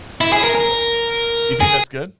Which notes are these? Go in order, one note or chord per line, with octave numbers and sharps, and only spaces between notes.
E4
G#4
A#4
A#4
G#4